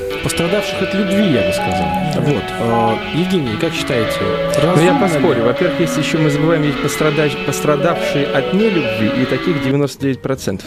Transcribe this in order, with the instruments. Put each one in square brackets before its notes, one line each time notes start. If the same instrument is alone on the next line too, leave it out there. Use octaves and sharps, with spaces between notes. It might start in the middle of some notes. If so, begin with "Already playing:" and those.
Already playing: [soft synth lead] B4
[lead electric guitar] D3
E3
F#3
[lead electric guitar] G#3 [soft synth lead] D5
[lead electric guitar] F#3
E3
[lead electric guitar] E3 [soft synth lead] D5
[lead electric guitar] F#3 [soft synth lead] E5
[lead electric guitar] E3
[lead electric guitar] F#3 [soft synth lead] D5
[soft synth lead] G#5
F#5
G#5
F#5
E5
[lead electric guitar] F#3
[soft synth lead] E5
G#5
[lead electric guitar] G#3
F#3
F#3
E3
E3
[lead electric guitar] C#3 [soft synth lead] E5
[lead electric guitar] D3 [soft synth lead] D5
[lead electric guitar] E3 [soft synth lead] C#5
[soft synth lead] A4
C#5
D5
[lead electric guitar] F#3
[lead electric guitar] E3 [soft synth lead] F#5
[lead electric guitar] E3 [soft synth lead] G#5
[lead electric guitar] C#3 [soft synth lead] F#5
[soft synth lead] E5
D5
D5
C#5
[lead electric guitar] D3
C#3
B2
C#3
[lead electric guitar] C#3 [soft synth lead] B4
[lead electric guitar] B2
[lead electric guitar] C#3 [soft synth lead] A4
[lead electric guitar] E3 [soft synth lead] A4
[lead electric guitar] F#3 [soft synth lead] G#4
[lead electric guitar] G#3 [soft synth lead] A4
[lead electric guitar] F#3
F#3
[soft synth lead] G#4
C#5
F#5
[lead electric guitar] A3 [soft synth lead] E5
[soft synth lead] D5
[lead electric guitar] F#3 [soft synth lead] C#5
[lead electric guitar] F#3 [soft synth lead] A4
[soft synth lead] B4
[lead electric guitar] A3 [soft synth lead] B4
[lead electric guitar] G#3 [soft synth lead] A4
[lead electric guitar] F#3 [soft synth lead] C#5
[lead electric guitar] C#3
D3
F#3
E3
C#3